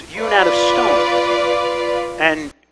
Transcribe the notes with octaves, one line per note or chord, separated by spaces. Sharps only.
F4 B4 D5